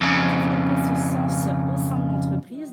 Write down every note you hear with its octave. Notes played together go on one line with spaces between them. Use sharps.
F2 C#3